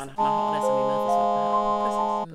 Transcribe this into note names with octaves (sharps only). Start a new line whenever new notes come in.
G#3 A5
C5
F5
C6
A5